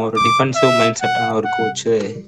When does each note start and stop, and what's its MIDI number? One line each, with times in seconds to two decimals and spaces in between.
0.16 0.41 86
0.55 0.89 76
1.02 1.30 78
1.45 1.70 78